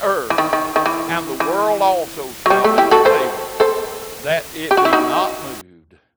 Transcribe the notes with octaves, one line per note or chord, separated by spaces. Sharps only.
E3
D#3
D#3
D#3
E3
E3
F#3
G3
A3
E4 G4
F#4 A4
A4 C5
A4 C5
G4
F#4
E4
D#4 F#4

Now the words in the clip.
earth, and the world also shall be stable, that it be not moved.